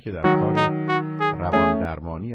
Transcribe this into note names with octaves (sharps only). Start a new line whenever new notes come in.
D#3 F#3 F#4
D#4
F#4
G#4
A3 C#4 G#4